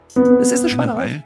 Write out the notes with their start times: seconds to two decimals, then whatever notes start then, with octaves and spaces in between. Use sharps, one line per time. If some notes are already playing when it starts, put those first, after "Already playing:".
0.16 B3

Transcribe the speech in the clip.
Das ist eine Schweinerei.